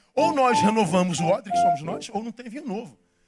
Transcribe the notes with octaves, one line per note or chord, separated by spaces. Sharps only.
G2 D3 A3 A5
A#1 A2 G3 D4 A5
A1 G2 F3
A2 E3 G3 G5
G1 F2 E3 F5
G1 G2 D3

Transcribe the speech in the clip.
Ou nós renovamos o odre, que somos nós, ou não tem vinho novo.